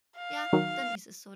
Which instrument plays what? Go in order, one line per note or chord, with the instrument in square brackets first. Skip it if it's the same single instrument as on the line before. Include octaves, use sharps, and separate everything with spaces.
[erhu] F5
[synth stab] D#3 F#3